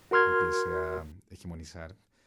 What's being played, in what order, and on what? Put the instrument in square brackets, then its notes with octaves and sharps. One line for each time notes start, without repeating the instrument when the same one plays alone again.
[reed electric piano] F#4 A#4 C6 F6 G#6